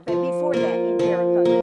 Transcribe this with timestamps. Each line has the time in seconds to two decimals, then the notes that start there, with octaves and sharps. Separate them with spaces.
0.08 F3
0.54 A#3 F4
0.99 F3
1.45 A#3